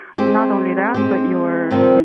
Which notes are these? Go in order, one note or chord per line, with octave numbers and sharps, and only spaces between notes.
G#3 C4 G4
G#3 C4 G4
F2 C3 D#3 G3 C4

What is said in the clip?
not only that, but your, you